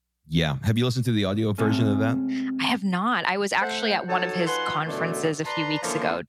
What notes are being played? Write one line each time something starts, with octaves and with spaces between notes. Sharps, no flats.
C3 G#3 A3 C#4
A3 C5 F#5
D#4 F#4 A4 C#5 A5
F3 D#4 B4 F#5 G#5 C6
F#2 B2 D3 E3 A3
B4 D5 A5 A#5 C6
D3 E3 F3 A#3 C#4 F4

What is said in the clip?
Yeah. Have you listened to the audio version of that? I have not. I was actually at one of his conferences a few weeks ago.